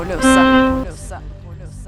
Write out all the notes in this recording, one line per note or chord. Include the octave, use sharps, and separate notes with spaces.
C4